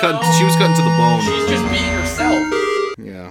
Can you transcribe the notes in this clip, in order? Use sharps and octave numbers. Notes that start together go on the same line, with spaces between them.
E3 A#5 A#6
F#2 G#4
F#3 A#3
G#1 E2 C7
D#4 F6 C7
G4 G#4 A#4